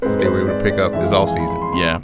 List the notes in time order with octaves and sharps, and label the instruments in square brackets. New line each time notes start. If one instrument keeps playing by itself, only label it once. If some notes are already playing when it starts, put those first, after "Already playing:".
[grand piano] G#2 G#3 C4 B4
B4
C5
D5
D5
F2 E3 G#3 E5
F5
F5
G#5
B5
B5
C6
C6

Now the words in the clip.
that they were able to pick up this offseason. Yeah,